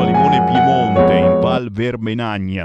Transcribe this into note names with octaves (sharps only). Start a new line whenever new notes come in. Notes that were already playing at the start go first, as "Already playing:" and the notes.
Already playing: F#2 F3 G#3 C#4 F#5
G#5
F#5
F2 F3 G#3 B3 C#5
C#5